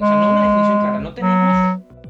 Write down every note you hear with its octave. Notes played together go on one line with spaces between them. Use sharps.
G#3
F#3